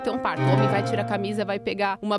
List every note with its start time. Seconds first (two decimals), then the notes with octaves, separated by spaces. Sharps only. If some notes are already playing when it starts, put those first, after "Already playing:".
Already playing: C4
0.36 C3 D#4
0.47 C#4
0.58 C4
0.68 A#2 A#3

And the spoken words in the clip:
ter um parto. O homem vai tirar a camisa, vai pegar uma